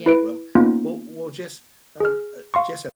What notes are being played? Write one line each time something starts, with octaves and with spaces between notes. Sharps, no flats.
E4 B4 D7
A#3 B3 C#4 D#4 F4
G#4 F6
F5 C6 C#6